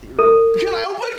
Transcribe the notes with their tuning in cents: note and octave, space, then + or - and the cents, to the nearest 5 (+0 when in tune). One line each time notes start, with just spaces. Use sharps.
A#4 -40